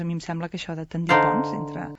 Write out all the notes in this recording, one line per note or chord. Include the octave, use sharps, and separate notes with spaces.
D3 D#4 C5 D5 F5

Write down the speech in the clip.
a mi em sembla que això de tendir ponts entre,